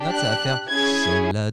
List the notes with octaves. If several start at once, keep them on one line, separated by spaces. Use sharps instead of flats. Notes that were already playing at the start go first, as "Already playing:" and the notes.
Already playing: D4 G4
F#6
C#4 E4 G#4 G#6